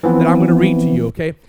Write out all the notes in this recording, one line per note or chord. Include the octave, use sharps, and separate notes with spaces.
E3 F3 B3 C4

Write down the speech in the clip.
that I'm going to read to you, okay?